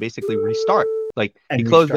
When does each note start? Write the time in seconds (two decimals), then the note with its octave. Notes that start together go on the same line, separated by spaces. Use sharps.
0.22 G4
0.28 A4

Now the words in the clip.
basically restart. Like and he closed restart.